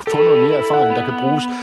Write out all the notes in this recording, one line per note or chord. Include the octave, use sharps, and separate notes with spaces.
G4 A4 B4
E4
F#5
B3